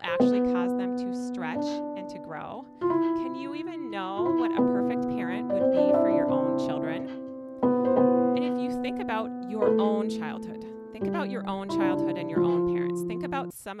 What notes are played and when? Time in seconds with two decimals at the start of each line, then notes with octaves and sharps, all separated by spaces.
0.08 C5
0.20 B3 B4
1.55 D4
2.81 F4
2.90 E4
4.17 F4
4.25 E4
4.58 B3 B4
5.50 D5
5.59 C4 C5
5.77 D4 D5
5.89 D5
5.94 E4 E5
6.10 D4 D5
6.28 C4 C5
7.63 B3 B4
7.85 C5
7.96 B3 B4
9.62 B4
9.66 A3 A4
11.01 G3 G4
11.69 E4
11.81 D4
11.92 E4
12.36 F3 F4